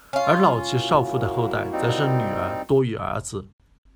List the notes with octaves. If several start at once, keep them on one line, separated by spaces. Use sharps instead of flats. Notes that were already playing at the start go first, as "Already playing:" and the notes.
C#4 F4
A#3 E4 F#4
G3 C4 D#4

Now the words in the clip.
而老妻少夫的后代则是女儿多于儿子。